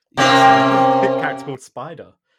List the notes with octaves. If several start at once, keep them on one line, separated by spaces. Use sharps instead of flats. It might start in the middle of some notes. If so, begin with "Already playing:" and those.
C3 A#3 C#4